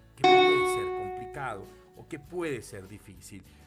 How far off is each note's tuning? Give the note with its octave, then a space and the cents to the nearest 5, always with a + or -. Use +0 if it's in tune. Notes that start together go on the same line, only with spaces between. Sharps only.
F#4 -10